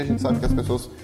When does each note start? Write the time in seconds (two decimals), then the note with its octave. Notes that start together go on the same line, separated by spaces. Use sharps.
0.09 G2 A#3
0.21 C4
0.29 D3 A#3
0.50 G2 C4